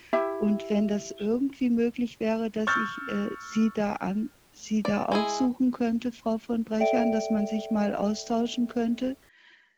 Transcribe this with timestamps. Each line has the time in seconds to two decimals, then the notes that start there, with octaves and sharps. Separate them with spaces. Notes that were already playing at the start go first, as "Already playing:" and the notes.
0.13 E4 G4 E5
2.67 C#6 E6 F6 G6 A6
4.85 D5
5.12 G#3 E4 G#4
6.80 A4 D5 E5 G5 D7